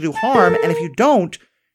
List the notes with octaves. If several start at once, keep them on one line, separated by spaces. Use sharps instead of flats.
A5
A4 A#4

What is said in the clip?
do harm. And if you don't,